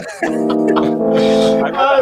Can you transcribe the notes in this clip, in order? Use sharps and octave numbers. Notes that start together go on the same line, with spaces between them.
E3 G3 A#3 D#4
E3 A3 C4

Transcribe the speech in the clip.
Ah,